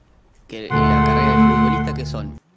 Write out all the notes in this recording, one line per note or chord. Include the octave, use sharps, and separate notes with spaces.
D2 A#2 G#3 A3 F#5 C6